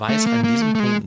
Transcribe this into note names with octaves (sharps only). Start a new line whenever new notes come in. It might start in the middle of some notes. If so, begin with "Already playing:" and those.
A3
A#3
A#3
A3
A3
G#3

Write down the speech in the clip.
weiß an diesem Punkt